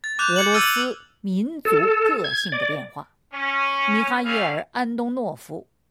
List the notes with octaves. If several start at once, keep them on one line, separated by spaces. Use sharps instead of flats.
A6
D6 F#6 G6 F7
G#6 C#7 F#7
E6 F6 A6 D#7
A4
G#6
D5
C#4
G3 C#4 E4 G#4 F5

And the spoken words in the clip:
俄罗斯民族个性的变化。米哈伊尔·安东诺夫，